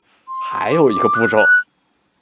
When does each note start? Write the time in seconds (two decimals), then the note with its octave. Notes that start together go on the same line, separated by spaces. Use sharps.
0.28 C6
0.72 D6
0.93 D6
1.15 F#6
1.36 F#6